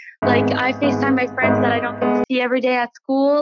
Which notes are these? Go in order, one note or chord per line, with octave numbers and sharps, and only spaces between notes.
G#1 G#2 G#3 B3
G#1 G#2 G#3 B3
G#1 G#2 G#3 B3
G#3 B3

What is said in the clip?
Like I FaceTime my friends that I don't get to see every day at school.